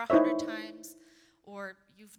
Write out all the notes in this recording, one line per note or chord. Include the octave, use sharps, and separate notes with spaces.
D#4 E4 C5 C#5 E5